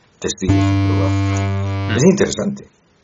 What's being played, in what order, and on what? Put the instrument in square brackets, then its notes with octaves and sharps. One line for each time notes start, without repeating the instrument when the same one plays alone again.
[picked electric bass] G2 D4